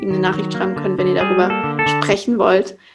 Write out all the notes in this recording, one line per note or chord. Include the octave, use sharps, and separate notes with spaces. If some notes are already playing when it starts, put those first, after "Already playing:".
Already playing: G4
D#3
F#3
A#3
D3
D3
G3 G#4
A#3
A4
D3
A4
D3